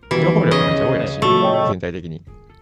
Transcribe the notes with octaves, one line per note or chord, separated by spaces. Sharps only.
B2 D#3 E3 G3
C#3 D#5 C#6
A#2 F#3 A3
C#5 D#5 G5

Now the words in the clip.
情報量がめっちゃ多いらしい、ね全体的に。